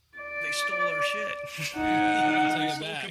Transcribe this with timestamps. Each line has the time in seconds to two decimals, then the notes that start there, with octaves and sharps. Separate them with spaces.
0.18 D5
1.75 D#4 F#5